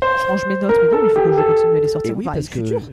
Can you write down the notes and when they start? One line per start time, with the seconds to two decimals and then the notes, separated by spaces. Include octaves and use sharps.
0.02 C5
0.69 A#4
0.93 A4
1.16 G4
1.38 A4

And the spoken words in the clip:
je range mes notes, mais non, mais il faut que je continue à les sortir. Et On oui, parce que futur.